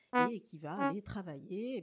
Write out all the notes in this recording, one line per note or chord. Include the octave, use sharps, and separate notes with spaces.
B3
C#4